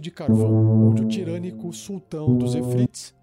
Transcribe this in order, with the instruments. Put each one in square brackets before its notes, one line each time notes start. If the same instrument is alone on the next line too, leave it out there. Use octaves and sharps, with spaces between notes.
[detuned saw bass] A2
B2